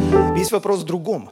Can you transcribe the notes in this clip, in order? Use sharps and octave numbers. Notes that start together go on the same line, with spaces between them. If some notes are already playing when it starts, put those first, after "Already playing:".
Already playing: E2 D3 G3
G4
A4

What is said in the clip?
Весь вопрос в другом.